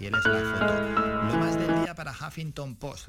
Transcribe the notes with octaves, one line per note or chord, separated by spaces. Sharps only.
F6
A2 F#6
G#3 F6
A2 E6
E3
E3